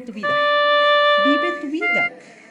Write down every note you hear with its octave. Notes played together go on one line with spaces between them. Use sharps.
D5
F5